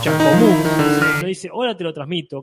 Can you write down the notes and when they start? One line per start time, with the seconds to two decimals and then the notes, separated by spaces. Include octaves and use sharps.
0.07 D#3
0.20 D#4
0.32 F3
0.44 E4
0.65 D#3
0.79 D3
1.02 F6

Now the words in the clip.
Chascomús, Sí. nos dice, hola, te lo transmito.